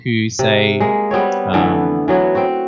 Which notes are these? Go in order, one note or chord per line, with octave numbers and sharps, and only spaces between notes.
C3
G#3 A#3
G3 B3 C4 C#5
D3 E3 A3 B3
E3 F#3 B3
C4 F#4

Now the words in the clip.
who, say, um,